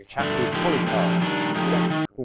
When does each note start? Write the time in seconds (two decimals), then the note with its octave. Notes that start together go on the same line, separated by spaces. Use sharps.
0.19 G2 D3 A3
0.53 D3 F3 A#3 D#4 G4
0.87 F3 A3 D4 G4
1.21 D#3 G3 D4
1.56 F3 A3 D#4 G4
1.90 D#3